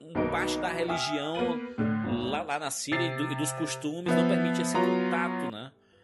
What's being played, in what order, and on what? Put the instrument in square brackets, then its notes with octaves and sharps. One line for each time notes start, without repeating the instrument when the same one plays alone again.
[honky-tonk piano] B1 D#3 A#3 D#4 B4 D7
E5 G5 G#5 D#6 F6
A#3 B3 B4 D#7 F#7
A2 D3
G#1 D#2
[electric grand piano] C3 A6 C7
F3 B3 E5
F#3 B3 F4 A#5